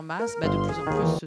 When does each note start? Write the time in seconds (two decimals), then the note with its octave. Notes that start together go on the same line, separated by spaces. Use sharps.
0.20 A#4
0.44 G1 F5 C6
0.69 G#4
0.87 D#2 D#3
1.02 E3